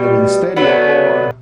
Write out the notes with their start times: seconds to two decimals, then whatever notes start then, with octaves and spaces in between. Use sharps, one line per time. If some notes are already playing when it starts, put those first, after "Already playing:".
Already playing: B2 G3 G4
0.56 D3 F#3 A3 B3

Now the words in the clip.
el ministerio o